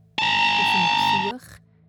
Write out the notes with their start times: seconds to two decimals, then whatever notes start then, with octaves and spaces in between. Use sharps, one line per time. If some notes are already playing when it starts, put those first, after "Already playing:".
0.19 A5 A#5